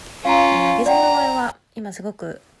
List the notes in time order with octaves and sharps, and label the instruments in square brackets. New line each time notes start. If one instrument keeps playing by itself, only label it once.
[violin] C#4 F4 [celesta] F5 A#5
[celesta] D5 F#5 G5 [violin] A#5